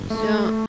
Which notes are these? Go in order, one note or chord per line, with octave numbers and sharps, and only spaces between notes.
A3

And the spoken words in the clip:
Das- Ja.